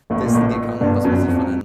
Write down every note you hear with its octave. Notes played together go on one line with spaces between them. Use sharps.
A1 A2
A#2
A1 A2
G1 G2
F#2
F2